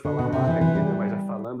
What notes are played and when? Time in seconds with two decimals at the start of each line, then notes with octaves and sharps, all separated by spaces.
0.05 D3
0.19 B2
0.33 C3
0.47 E3
0.61 E3
0.75 G3